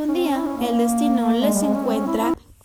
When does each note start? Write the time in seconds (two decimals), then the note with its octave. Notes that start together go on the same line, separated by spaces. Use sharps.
0.08 C#4
0.14 C4
0.24 C#4
0.36 E4
0.46 C#4
0.57 A#3
1.42 G#3
1.53 G3
1.64 G#3
1.74 C#4
1.84 C4
1.96 C#4
2.06 E4
2.17 E4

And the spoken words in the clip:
un día el destino les encuentra.